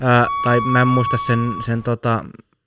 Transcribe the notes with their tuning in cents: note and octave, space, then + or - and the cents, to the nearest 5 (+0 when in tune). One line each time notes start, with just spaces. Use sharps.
C#6 +25